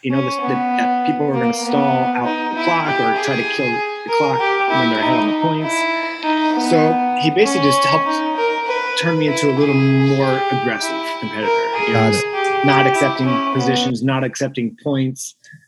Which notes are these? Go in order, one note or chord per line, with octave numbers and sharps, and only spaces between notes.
C#4
B3
A#3
B3
D#4
E4
G4
G#4
A#4
G4
E4
D#4
E4
D#4
B3
C#4
D#4
A#4
B4
E4
G#4
G4
E4
A#4
G#4
G4
G4
E4
C#4
B3